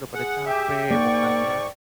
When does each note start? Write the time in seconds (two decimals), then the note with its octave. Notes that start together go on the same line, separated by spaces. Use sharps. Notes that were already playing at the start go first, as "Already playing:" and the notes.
0.15 G#4 F#5
0.46 G4 E5 G5
0.90 G#2 A#3 D5 C#6